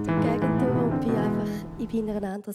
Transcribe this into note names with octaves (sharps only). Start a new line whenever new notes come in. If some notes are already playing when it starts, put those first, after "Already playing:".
Already playing: G#2
E3
G#2
G#3
A2 E3
B2 B3
C3
E3
D3 C4
B2
E3
G#3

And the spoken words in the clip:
durch die Gegend durch und bin einfach, in einer anderen